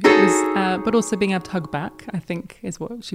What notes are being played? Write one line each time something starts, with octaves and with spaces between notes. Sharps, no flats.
D#4 F#4 G#4 A4 C#5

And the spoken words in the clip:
It was, uh, but also being able to hug back, I think, is what she